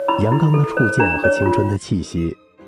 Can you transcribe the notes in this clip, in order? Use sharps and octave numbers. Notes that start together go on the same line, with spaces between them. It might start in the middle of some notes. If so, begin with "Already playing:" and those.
Already playing: C#5
E4 B5
E4
A4
C5
D4 A#5
C#5
F4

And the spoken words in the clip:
阳刚的触键和青春的气息。